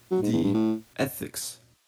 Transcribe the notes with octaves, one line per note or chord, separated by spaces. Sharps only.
F#3
G#2
E2
G2
A2